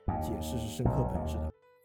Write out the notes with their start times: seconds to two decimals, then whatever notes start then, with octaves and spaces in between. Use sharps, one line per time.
0.08 D#2
0.85 B1
1.14 D#2